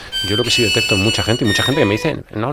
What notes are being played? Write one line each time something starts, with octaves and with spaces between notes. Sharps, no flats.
G6
F#6 E7
F#6
A#6
B4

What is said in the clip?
yo lo que sí detecto en mucha gente y mucha gente que me dice, no,